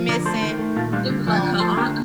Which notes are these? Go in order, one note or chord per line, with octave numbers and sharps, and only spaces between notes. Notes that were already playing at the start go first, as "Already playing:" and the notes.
Already playing: F3
D3 A#4 D5
A3 A4 C5
D#3
A3
A#2 F4 A4
G3 D4 F4
D3 C4
F3 D4
F3 D4
A3 A4 C5
D3 G4 A#4